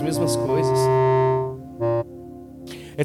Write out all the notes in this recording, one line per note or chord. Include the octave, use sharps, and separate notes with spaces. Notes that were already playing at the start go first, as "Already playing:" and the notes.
A#2
C3
A#2